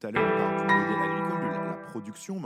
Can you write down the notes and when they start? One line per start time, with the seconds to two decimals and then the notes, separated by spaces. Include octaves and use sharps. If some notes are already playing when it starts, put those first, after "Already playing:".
0.16 E3 G3 A4
0.69 B5 A#6